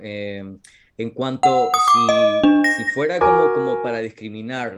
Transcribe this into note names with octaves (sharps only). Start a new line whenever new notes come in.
F#5
D#6
D6
D#5
D4
A#6
F#4 A#4 G#5 D6